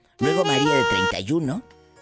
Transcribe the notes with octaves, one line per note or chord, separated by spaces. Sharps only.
G4
G#4
A#4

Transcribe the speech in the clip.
Luego María, de 31